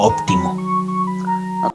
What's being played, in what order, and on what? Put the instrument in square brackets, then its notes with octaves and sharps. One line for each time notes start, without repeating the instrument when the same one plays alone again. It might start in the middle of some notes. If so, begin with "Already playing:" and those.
Already playing: [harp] D#3
[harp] G#3 [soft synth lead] A#5
[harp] F#3 [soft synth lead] B5
[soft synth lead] C#6
C#6
B5
A#5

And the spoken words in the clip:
óptimo. No,